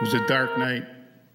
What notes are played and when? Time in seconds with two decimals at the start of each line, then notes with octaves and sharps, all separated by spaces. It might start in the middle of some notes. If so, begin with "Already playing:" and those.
Already playing: A#4
0.30 A#4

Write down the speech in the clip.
was a dark night